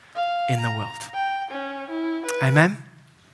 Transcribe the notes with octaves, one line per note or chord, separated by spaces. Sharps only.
F5
A#5
G5
C#4
E4
B4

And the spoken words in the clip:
in the world. Amen.